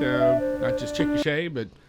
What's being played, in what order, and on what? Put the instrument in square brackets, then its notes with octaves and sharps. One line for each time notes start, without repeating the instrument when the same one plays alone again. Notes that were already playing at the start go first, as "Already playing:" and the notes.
Already playing: [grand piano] D4
[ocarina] D5
E5
C5
C5
D5
[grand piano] D4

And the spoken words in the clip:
Uh, not just Chickasha, but